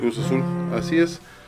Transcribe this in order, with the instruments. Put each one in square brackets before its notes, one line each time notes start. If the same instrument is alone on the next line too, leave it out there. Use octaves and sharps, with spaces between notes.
[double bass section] C#3 F3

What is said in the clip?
Cruz Azul, así es.